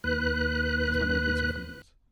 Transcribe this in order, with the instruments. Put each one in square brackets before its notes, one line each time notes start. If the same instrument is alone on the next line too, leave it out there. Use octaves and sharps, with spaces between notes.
[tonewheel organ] D#2 B4 F#6